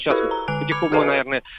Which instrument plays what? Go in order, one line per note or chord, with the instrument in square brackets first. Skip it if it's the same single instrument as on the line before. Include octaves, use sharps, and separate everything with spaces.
[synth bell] E4 F#4 G4 A4 B4 B5
A#5
D3 G#5 F#6 D7
B5 D6 G#6 C#7 F7
F#4 G#4 A4 B4 D#5 G#5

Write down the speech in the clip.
Сейчас вот потихоньку мы, наверное,